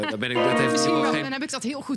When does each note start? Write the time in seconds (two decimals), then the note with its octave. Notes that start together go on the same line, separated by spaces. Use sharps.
0.35 F4 B4 C5 D5 D#5
0.51 A#3 D#4 C#6 D#6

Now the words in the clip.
Nou, ben ik, dat heeft in Misschien wel, geen dan heb ik dat heel goed